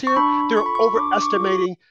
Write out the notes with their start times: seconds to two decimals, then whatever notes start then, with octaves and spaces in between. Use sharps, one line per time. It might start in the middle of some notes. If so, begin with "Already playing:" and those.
0.07 C#6
0.16 D4 B5
0.56 F4 A4 C#6
0.66 B5
0.75 C#6
0.96 D4 D6
1.13 D6
1.22 C#6
1.36 F4 G#4
1.49 C#6